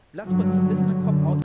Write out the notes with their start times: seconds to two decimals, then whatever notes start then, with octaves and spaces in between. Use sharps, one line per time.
0.24 G2 D3 F#3
0.96 F#2 D3